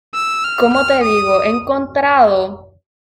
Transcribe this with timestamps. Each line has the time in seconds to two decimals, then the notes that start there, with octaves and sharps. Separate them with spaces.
0.14 E6
0.44 F6
0.73 F6
1.03 D#6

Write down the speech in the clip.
¿cómo te digo? He encontrado